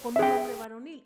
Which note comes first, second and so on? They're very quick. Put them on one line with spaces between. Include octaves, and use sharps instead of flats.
E5 G#4 G5